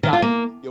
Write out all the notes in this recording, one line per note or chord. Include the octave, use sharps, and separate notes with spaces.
D#3
F4
A#3